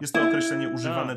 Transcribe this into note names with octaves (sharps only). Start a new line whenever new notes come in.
E4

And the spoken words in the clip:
Jest to określenie używane tak.